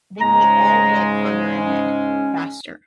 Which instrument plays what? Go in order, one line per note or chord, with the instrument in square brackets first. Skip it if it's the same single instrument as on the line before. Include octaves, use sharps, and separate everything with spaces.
[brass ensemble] G#2 C#3 G#3 [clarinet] A#5
[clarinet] C#4